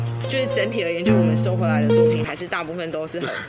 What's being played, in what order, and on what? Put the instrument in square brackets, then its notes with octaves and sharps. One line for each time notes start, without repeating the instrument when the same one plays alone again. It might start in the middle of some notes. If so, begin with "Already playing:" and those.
Already playing: [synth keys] A#2
C5
C#5
C5
A#2 A3
A#4